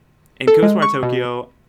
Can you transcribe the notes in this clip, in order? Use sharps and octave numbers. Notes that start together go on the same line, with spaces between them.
A4
G#3
C#6
B2